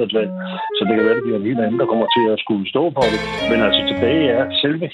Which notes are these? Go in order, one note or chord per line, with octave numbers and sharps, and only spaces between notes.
F#3
A5
G#4
F5
A#4
G4
A#3
F4
D5
A#5
B1 E3 G#3 C5
C2 G#3 C#4 A#4 D#5
F#2 D#5